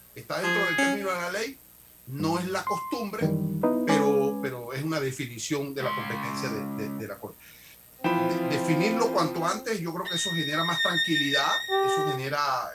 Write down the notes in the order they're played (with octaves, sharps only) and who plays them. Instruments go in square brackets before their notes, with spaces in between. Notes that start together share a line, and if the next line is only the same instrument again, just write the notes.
[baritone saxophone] F3 [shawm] G#4
[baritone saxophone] C#4
[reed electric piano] G2
C6
F#2 D#3 E3 G3
B3 D#4 E4 B4
G#3 C#4 B4 G#5 D6
[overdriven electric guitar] C#2 C6
[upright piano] E3 G5 E7 [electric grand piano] F3 B5 [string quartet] C4 [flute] F4
[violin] A#6
[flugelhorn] G4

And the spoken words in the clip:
Está dentro del término de la ley, no es la costumbre, pero, pero es una definición de la competencia de, la Corte. definirlo cuanto antes, yo creo que eso genera más tranquilidad, eso genera,